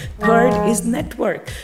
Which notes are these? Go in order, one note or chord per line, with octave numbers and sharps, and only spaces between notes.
F3 G#3 D6 A#6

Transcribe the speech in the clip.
Third is network.